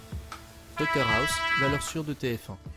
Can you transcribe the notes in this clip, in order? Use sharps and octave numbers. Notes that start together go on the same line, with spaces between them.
E4